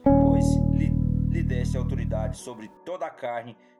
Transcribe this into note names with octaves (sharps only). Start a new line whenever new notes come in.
D#1 C#4